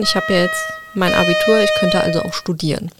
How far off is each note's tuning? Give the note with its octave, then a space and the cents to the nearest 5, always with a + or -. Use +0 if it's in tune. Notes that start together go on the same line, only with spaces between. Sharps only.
D#5 +40
D#5 -15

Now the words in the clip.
Ich habe ja jetzt mein Abitur, ich könnte also auch studieren.